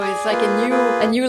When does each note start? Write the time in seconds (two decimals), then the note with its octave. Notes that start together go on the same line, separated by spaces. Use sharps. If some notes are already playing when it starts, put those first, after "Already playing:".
Already playing: G#4 D5 G#5
0.30 A#3 F4 G#4 B4
0.70 A#3 F4 G#4 B4